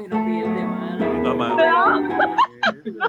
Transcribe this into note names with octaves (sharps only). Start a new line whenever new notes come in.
A3 A4
F#3 A3 B3
B3 E4 G#4 A#4 E5
F#4 A#5
B3 D4 F#4 G4
E4 F#5 G#5